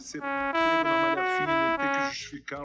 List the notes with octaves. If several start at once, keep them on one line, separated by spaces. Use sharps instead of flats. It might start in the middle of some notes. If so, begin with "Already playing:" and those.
C#4
E4
E4
F#4
E4
C#4